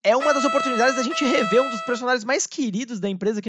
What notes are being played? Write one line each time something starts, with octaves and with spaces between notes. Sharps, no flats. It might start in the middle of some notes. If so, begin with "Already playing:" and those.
E5
E5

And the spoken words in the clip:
É uma das oportunidades da gente rever um dos personagens mais queridos da empresa que